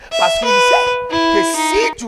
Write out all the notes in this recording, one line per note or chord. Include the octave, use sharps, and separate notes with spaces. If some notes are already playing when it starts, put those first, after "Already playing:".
E5
B4
E4
D#4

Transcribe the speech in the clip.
Parce qu'il sait que si tu